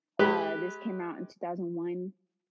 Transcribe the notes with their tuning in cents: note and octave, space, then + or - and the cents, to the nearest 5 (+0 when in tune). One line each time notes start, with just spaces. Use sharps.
G#3 +25 G4 +0 B4 +0